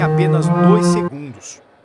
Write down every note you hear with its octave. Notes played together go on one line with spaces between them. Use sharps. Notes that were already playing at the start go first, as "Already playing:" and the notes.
Already playing: D#3
F3